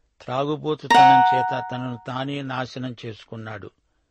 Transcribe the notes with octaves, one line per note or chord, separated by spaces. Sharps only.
F#5 A#5